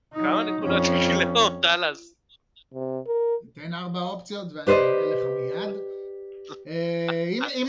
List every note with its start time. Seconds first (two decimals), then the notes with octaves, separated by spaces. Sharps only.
0.14 F#3 D#4
0.62 F2 C#4
2.74 C3
3.07 A#4
4.67 G4 B4 C5 D5 D#5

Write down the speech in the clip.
כמה נקודות יקלעו דאלאס? תן ארבע אופציות ואני אענה לך מיד. אה, אם, אם,